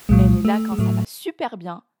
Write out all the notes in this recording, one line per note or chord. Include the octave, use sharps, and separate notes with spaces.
C2 A#2 F#3 G#3
A3
G#3
A2 F#3 A3